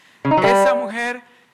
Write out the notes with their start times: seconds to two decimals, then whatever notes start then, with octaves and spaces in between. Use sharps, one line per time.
0.25 C#3
0.31 D#4
0.37 F#3
0.44 G3